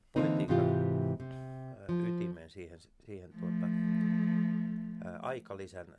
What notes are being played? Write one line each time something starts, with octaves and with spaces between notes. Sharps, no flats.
D3 E3 G3 A#3 C4 D#4
G#2 C3 E3 G#3 F4 G4
C3
F3
F3 A3